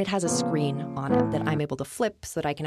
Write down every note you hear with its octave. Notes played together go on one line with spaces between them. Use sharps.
C#3 F3 A#3 B3
A2 E3 A3 B3